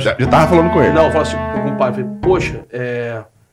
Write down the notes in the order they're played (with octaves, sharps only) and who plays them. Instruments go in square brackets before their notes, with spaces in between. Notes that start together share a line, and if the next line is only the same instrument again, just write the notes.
[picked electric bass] E2 B3 [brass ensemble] A3
[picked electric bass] G#3
F#1 B1 D#3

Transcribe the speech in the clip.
já, já tava falando com ele. Não, eu falo assim com, com o pai. Eu falei, poxa, é,